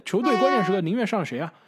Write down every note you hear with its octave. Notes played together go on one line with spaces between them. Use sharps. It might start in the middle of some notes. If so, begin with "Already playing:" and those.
F#4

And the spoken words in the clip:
球队关键时刻宁愿上谁啊？